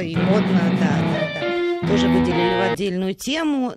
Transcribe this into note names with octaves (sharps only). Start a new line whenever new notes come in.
C2 F#3
G2 E3
D5 D#5
F4
E2 B3
F4 A#4